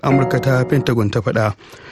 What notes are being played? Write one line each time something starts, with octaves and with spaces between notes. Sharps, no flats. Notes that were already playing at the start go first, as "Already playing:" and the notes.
E1 B1 F#3 F5 C7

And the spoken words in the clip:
amurka ta pentagon ta faɗa.